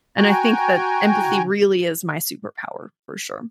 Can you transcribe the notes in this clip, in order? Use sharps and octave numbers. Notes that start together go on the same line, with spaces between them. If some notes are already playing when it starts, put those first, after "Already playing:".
F#4 G5 G#5 A#5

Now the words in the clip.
And I think that empathy mm-hmm. really is my superpower for sure.